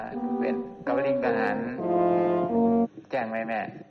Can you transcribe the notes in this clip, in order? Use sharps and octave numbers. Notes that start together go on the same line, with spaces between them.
A#3 B3 G4
C#4
D2 A3 C4 A#4
G#2 F3 G#3 A3 E4 F4
F#2 A#3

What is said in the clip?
เป็นกวลิงอาหารแจ้งไหมแม่